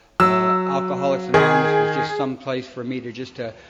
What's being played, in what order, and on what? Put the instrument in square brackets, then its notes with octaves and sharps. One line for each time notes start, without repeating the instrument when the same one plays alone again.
[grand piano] F#3 [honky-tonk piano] E6
[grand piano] D#3 [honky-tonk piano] G#4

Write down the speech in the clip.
Uh, Alcoholics Anonymous was just some place for me to just to